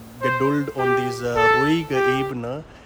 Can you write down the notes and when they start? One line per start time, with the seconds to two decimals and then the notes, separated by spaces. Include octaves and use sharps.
0.22 C5
0.79 G4
1.36 A4
1.94 G4